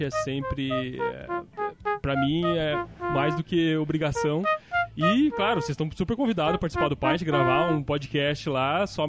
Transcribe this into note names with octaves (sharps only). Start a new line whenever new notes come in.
D#5
C5
D#5
A#4
F4
G#4
G#4
F5
D#5
F4
F4
A#4
D#5
F5
D#5
A#4
G#4
F4
D#4
F4